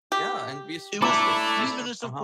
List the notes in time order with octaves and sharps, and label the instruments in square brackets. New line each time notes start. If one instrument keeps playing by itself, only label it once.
[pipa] G4
[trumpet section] D4 E4 [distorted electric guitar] A4 E5 [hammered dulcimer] B5 D6